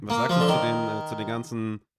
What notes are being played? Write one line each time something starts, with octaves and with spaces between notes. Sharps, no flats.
A#3
F3
D3
D#3